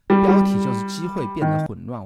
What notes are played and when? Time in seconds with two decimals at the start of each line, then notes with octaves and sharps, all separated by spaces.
0.10 G3
0.28 G3
1.42 D#3